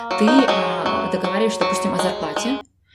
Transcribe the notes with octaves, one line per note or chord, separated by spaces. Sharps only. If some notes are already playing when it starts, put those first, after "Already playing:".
Already playing: A#3
F#3
D#4
F#4
F#3 G#3 G#4
F#3
F#3
F#3
G#3
G#3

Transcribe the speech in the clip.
ты договариваешься, допустим, о зарплате,